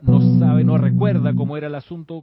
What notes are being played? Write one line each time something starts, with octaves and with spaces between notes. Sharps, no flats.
B2 F3 F#3 B3